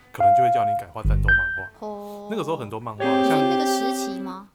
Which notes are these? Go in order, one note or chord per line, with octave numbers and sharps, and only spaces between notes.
F5
G1
G6
C4 G4 G#4 C#5